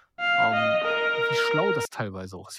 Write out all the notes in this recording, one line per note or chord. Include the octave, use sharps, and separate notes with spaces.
F5
D#5
A#4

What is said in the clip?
ähm, wie schlau das teilweise auch ist.